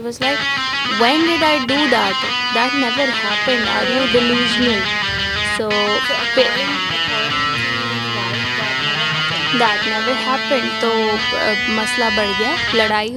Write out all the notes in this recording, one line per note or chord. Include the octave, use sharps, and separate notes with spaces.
A3
C#4
C4
C#4
B3
C4
B3
C4
A#3
B3
C4
A3
G#3
C#4
C4
C#4
C4
A#3
B3
A#3
A3
G#3
G#3
G3
F#3
F3
E3
F3
G#3
G#3
A3
G#3
G3
G3
G#3
B3
C4
B3
A3
A#3
G#3
G3
F3
F#3
E3
D3
D3
A#2
A#2
B2
C3
D3
D#3
D#3
E3
D3
D#3
G#3
A3
B3
A#3
G#3
A3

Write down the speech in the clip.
was like when did I do that that never happened are you delusional so that never happen تو مسئلہ بڑھ گیا لڑائی